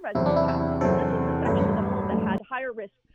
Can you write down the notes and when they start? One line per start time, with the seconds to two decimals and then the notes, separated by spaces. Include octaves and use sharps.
0.15 E2 C3 F#3 C4 E4
0.26 D4
0.36 E4
0.48 E4
0.81 E2 C3 F#3 C4 A4
1.45 A1 G2 F#3 A3 B4
2.11 A1 G2 F#3 A3